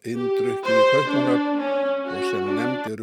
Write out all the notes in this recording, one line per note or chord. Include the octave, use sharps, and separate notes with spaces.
G4
C5
D4
C#4
F#4
D4